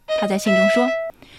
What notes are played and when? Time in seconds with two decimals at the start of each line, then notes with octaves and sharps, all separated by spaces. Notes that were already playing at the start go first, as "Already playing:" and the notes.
0.09 D#5
0.46 E5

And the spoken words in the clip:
他在信中说